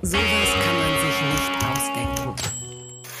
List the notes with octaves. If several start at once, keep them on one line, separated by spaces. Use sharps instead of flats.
C#4 A#4